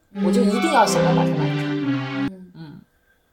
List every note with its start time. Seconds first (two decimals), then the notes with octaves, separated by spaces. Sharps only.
0.13 G3 G#4
0.46 F#5 C#6 D6 E6
0.80 E3 G3 C4 G4 B4 C5
1.29 D3 D4 G4
1.79 C3 C#4